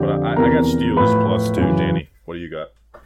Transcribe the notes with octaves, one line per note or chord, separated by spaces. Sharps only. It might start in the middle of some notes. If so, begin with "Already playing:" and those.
Already playing: F2 D3 F3 G4
E2 C3 E3 A#4 A#5
A2 F3 B4 B5
F#2 C#3 E3